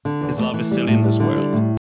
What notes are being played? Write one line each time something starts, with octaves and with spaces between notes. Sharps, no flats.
D3
E2
A3
E3
G3
A2
G3
D3
G3
A2